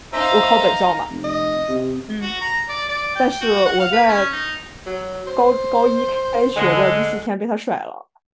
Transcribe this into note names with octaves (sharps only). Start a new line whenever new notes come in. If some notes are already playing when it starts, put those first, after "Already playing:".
D#4 C5 E5 F5 A#5 E6
F1
D#5
C3
F#4
A#5
D5
D5
G5
F#4
F#5
F5
B4
C#4
D#4
F#3
C5
D3 G#3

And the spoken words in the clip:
我考本校嘛。嗯。但是我在高高一开学的第四天被她甩了。